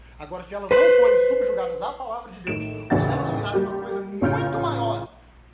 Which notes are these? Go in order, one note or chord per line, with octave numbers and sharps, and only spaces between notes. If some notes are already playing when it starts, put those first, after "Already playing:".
B4 C5
A2 D#3 D7 E7
A1 D#2 C#3 E3 F#5 A6
G3 A#3 G4
A1 C#3 C#4 F4 F6 G6